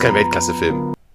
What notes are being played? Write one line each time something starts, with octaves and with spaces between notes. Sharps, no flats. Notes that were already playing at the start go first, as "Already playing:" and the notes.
Already playing: F2 F3 B3 F4 B4 B5
A#5
A#5
D3 F#3 B3 F4 A#4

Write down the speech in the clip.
kein Weltklasse-Film,